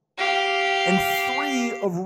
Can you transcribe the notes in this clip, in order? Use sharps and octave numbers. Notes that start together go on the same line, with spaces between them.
G4 F5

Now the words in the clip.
and three of